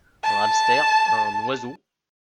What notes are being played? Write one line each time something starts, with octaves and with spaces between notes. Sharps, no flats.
A5